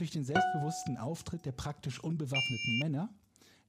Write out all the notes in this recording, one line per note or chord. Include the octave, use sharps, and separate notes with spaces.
F#5
D7 F7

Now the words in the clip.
durch den selbstbewussten Auftritt der praktisch unbewaffneten Männer